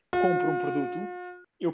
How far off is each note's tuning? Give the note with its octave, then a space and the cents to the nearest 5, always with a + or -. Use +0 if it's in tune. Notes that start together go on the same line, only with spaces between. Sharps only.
F4 +45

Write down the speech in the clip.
compre um produto, eu